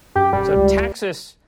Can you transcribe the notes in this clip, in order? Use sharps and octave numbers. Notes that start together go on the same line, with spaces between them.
F#2 G4
D#1 G3
C#2